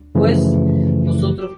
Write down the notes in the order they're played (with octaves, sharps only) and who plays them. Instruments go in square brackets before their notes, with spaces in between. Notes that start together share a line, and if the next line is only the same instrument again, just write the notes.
[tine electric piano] F#2 C#3 E3 F3 A3